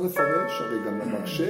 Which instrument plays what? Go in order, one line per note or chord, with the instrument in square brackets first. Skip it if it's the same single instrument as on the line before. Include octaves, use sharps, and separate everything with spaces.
[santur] A4 C#5